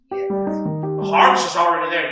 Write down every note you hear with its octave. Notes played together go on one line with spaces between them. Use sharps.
G4
G3
D#4
D#3
G4
G3
F#4